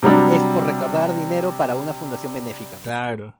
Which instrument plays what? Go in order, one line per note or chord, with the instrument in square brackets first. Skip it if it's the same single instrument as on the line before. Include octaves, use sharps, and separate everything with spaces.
[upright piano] C3 F#3 G3 D4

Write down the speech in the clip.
es por recordar dinero para una fundación benéfica. Claro.